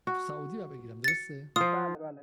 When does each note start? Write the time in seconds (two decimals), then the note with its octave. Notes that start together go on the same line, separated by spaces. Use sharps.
0.07 F#4
1.04 A6 C#7
1.56 F3 F4 D#6